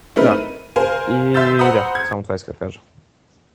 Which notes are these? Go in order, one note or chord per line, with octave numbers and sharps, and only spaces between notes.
A3 C4 D#4 E4 A#4 B4
D#7
A#4 C5 F5 G#5
E5 C6 E6 G6 A6
C5 F#5 A#5 B5 D#6 G6
G#6